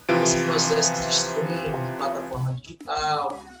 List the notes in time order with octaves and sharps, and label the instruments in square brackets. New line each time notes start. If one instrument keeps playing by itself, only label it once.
[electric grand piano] C3 E3 F3 F4 D7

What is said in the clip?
esse processo de streaming, de plataforma digital,